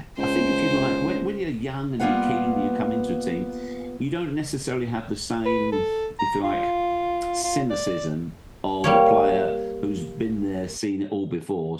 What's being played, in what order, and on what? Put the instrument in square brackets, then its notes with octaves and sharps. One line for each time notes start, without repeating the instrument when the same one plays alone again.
[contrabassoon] C#2 [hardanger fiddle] C5
[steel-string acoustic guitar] G3 A#3 B3 F4 B4 F#5
[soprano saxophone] B4
A4
A#5
F4
F4
D5
[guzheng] G3 A#3 C#5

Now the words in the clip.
I think if you like, when, when you're young and you're keen, you come into a team, you don't necessarily have the same, if you like, cynicism of a player who's been there, seen it all before.